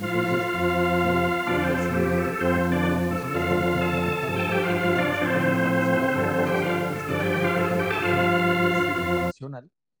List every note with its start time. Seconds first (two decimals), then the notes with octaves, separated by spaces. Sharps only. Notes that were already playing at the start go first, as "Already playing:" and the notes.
Already playing: A2 F3 F4 F5
0.54 F2 F3
1.47 F2 F3 D4 D5
1.63 C4 C5
1.78 A4
1.94 G4
2.17 A4
2.40 F2 F3 C4 C5
2.72 D4 D5
3.11 A4
3.34 F2 D3 F3 F4 F5
3.57 F4 F5
3.81 A4 A5
4.28 G2 F3 A4 A5
4.36 G5
4.39 A4 A5
4.52 G4 G5
4.63 F4 F5
4.75 F4 F5
4.98 D4 D5
5.21 A2 F3 C4 C5
6.15 G2 D3 F3 A4
6.31 C4 C5
6.46 G4 G5
6.62 F4 F5
6.93 A4
7.08 G2 F3 D4 D5
7.20 G4 G5
7.32 G4 G5
7.44 F4 F5
7.56 A4
7.79 G4 G5
7.91 A4 A5
8.02 G2 F3 F4 F5
8.96 F2 F3 F4 F5